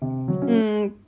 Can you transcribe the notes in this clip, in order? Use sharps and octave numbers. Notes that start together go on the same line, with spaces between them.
C3
F#3
C#4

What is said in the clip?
嗯。